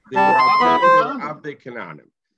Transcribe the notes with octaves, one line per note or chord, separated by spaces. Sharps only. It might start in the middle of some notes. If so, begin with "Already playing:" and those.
G3 A5
C6
B3 E4 B5
C5